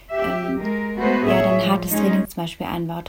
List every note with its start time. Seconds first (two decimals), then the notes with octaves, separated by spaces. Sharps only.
0.10 G4 E5
0.59 G#3 A#4
0.97 G#3 A3 B3 F#4 B4 C5
1.26 A2 G#4 C#5 E5
1.62 F3
1.92 G#3 C#4 D#4 G#4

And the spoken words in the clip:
ähm, ja, dann hartes Training zum Beispiel einbaut.